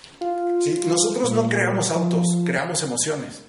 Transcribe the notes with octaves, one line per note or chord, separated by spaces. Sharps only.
F4
A#2
F3